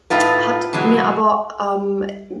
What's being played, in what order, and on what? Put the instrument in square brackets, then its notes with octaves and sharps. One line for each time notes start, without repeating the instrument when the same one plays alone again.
[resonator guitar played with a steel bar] A2 D#4 F4 B4
B2 E3 F#3 G#3